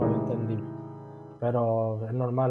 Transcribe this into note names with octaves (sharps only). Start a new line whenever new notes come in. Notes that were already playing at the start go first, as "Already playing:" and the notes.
A2 C#3 E3 G#3 D#4 G4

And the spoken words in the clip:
lo veo entendible. Pero es normal